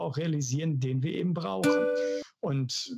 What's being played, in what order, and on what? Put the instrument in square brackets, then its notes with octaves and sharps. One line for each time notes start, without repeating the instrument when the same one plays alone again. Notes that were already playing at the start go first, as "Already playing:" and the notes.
[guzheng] D4 [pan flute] B4